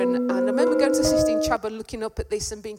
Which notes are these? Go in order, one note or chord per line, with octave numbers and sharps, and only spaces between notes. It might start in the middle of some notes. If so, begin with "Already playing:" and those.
Already playing: B3 B4
F#4 C5
B4
D#4 C5
D#4 D#5